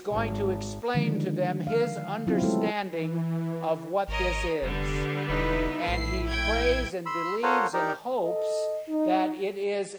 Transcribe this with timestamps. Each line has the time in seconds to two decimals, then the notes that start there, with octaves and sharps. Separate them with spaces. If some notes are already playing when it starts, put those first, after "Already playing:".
0.11 G#1
0.94 D3 D#3 F3 G#3 D4
1.67 F5
2.27 F#3 B3 C4 E4 F4
2.42 G#3 A3 E4 A4
2.86 E3
4.08 G#1 A#4 C#5 D#5
4.62 F1 D3 G3 B3
5.29 E1 D#4 E4 B4
5.88 A#1 A2 E4 C7
6.27 G5 G#6
7.06 B5 C6 E6
7.43 F4 A4 A#4 C5 C#5 F#5
7.73 D#4 G4 A#4 D5
8.24 A4 D#5
8.88 D#4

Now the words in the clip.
going to explain to them his understanding of what this is. and he prays and believes and hopes that it is